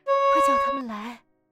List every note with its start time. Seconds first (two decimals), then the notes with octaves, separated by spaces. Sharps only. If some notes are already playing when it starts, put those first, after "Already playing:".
0.07 C#5